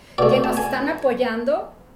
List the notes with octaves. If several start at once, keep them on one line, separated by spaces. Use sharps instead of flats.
B2 A3 D5
A5
G#5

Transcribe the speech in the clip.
que nos están apoyando